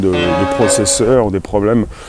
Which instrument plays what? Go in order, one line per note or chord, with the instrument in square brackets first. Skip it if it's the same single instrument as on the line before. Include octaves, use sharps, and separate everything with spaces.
[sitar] D3
[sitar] C#3 [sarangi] C#4
[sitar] B2